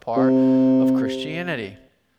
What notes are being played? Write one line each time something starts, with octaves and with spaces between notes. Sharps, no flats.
C3